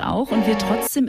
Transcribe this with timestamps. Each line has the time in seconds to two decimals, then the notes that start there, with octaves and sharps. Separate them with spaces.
0.29 A#3 C#4 F#4 A4 D5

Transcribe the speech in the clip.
auch und wir mhm. trotzdem